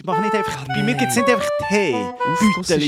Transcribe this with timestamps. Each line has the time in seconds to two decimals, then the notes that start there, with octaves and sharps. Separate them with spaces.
0.12 A4
0.69 F#5
0.97 G5
1.18 C#5
1.40 D5
1.63 A5
1.92 B3
2.20 B4
2.42 C6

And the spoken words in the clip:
Ich mache nicht einfach, Ah, bei mir gibt es nicht einfach Tee. Aufguss Bütteli.